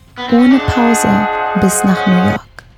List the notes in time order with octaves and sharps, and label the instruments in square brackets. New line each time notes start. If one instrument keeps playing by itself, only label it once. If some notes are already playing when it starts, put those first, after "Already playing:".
[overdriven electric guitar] B3
C4
C#4
[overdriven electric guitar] D4 [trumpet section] F4 G#4 C5 D#5 F#5
[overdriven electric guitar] C#4